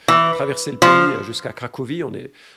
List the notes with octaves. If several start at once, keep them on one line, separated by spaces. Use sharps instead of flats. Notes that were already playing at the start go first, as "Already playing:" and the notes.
E3
F3